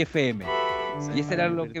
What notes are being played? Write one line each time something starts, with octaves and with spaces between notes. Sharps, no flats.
F#4 G4 A4 B4 E5 B5
D3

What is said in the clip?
FM. Sí. Y ese Ahí era lo perdí- que